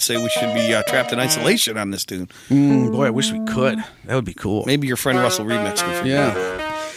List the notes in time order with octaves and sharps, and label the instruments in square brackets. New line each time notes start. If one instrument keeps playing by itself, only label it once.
[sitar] D#5
A#3
D5
E5
A#3
D#3
[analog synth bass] A3
[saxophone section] F#3
G#3
F3
G#3
F#2
D#4